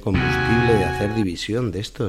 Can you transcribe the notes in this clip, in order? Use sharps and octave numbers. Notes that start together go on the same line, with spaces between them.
D#2 C3 F#4 G#5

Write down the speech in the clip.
combustible, de hacer división de esto?